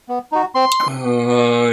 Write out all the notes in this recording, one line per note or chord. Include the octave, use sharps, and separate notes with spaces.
B3
D#4 F#4
C4 C6